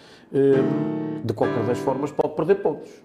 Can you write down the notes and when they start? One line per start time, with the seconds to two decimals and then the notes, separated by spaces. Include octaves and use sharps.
0.52 A#2 D#3 F#3 A3
1.43 D3 G3 E4 D6 G#6